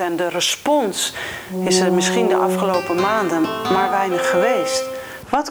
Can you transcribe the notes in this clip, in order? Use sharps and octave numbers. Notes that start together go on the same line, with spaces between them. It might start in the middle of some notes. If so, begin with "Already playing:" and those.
F#3
G4
C4
A3
B3
C4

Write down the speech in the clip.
en de respons is er misschien de afgelopen maanden maar weinig geweest. Wat